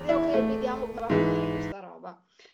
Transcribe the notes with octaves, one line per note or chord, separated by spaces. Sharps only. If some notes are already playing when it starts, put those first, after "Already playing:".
Already playing: E2
E4
A3
G#2 E3